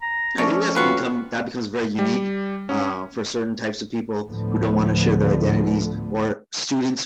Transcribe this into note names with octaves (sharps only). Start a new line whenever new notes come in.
A#5
F3 A3 C#4 D4 C#5
D#2 C3 F4 F#4 B4 C#6
G3
C#4
D2 A2 D3 F3 A3 B3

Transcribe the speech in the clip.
I think that's become that becomes very unique uh, for certain types of people who don't want to share their identities, or students,